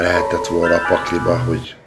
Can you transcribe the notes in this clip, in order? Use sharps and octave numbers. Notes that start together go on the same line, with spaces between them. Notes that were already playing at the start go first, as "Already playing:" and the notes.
A4 C#5 A#5 B5
B5 E6 F6 G6 A6
G#5 B5 D6 F#6
B2